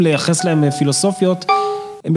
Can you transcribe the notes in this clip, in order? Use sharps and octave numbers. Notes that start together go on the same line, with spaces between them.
E7
F#5
G#4 G5 D6